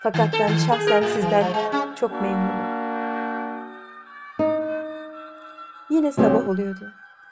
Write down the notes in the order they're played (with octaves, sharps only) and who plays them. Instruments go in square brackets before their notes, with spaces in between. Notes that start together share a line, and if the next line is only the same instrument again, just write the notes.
[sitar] D#3
A4
D#3
G#4
A#4
A2
E3
F3
G#3
C#4
[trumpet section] A#3 D4 F#4
[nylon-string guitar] D#4
D2 F#3 C4 G4 C5